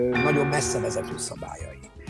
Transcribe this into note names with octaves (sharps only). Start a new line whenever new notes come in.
D#2 A#2 F#4 A6 D7